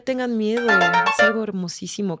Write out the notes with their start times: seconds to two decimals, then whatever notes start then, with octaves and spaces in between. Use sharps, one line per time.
0.57 G5
0.68 C#4 F4 A4 F5 A5
0.81 F5 A5
0.94 G5 A#5
1.06 A5 C#6
1.19 D5 F5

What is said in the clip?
tengan miedo, es algo hermosísimo